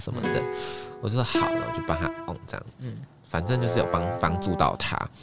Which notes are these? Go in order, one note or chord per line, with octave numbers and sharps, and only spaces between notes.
B3 F#4 G#4
E4
F2
G3